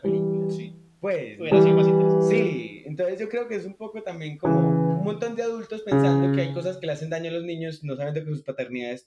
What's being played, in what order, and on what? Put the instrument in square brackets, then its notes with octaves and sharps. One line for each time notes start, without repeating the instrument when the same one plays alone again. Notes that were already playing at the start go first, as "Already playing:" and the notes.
[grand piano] E3 G3
E3 G3
C#3 E3
C#3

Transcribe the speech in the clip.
película. Sí. Pues, Hubiera no. sido más interesante. Sí, entonces yo creo que es un poco también como un montón de adultos pensando que hay cosas que le hacen daño a los niños, no sabiendo que sus paternidades